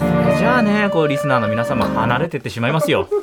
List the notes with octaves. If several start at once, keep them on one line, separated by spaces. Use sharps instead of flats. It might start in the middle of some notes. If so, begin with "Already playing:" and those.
Already playing: D#2 D3 F3 A#3 D4
D#5
D5
D2 D3 G3 C4 D#4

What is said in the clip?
これじゃあねこうリスナーの皆様離れてってしまいますよ。